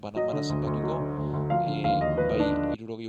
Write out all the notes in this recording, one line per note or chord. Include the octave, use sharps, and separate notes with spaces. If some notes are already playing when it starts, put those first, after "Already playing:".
F#3 D#5
D3
D2
D2
F#3
D3
D2
D2
F3 F5
D3
D#2 F5
D#2 D#5
F3 B4
D3
D4